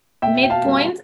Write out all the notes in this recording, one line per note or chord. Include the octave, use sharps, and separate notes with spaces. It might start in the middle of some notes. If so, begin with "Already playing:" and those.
B2 E5 G5
G5
F5 A5
G3 B3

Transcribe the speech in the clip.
midpoint